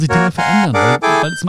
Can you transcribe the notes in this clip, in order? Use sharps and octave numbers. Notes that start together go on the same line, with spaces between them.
A#3 F#4 A#4 C#5
F5 F#5 G#5 A#5 C6
D4 G#4 A#4 D5 F#5 D6
E4 G#4 A4 G5 G#5 D6
G6